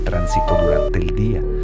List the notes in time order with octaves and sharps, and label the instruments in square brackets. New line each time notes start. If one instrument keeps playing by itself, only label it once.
[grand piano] D#5
[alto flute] A5
[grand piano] D5 [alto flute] D#5
[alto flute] A4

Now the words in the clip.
tránsito durante el día.